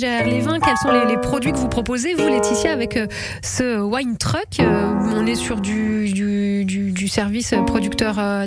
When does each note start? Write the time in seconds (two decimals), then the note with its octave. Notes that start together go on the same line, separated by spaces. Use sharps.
0.19 A2 D5 C#7
0.61 G5 A5 C#6 D#6 G#6
0.87 B3 D5 F#5 D6 G#6
1.45 C2
2.18 G#3 A#4
4.59 E2 F3
7.52 A#3 C#4 A#5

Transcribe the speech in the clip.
derrière les vins. Quels sont les, produits que vous proposez, vous Laetitia, avec euh, ce wine truck? Euh, On est sur du, du, du- service euh,